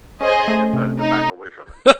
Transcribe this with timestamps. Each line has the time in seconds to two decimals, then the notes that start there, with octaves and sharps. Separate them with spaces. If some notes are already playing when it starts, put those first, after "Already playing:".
0.21 C#4 G#4 C5 D#5 G#5
0.48 A3
0.73 C3
0.99 D#4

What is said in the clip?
and they decided to back away from it.